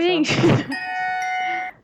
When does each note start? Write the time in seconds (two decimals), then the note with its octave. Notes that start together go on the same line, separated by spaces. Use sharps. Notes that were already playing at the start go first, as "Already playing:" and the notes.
0.72 F#5 A5 A6 A#6
1.21 C7 C#7